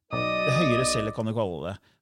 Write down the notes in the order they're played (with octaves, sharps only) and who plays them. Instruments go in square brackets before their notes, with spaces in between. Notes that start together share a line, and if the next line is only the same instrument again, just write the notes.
[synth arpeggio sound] B1 [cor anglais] D5 [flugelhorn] D#5 [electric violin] D#6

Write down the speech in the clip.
det høyere cellet, kan du kalle det.